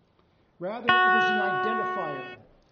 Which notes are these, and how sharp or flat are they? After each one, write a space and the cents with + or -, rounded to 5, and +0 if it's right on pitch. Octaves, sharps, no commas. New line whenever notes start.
F#4 -5